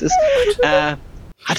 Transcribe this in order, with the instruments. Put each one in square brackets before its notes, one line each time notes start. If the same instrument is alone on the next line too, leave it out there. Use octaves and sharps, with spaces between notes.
[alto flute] F#5
D#5
C#5
B4
G#4
B4
C#5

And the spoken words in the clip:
ist, äh, hat